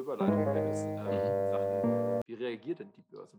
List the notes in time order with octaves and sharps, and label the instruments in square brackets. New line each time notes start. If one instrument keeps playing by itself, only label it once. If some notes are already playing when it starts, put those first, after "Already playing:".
[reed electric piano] G3
[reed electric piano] G#2 G#3 [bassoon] E3
[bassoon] D#3
C#3
D#3
G2
[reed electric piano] A#2 A#3